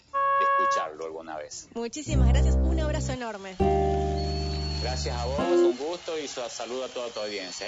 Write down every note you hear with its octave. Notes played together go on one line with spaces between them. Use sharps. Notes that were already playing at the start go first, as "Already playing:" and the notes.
C#5
C2
D2 G3 D4 D#4 F4 G4
C4 F4 C#5 D5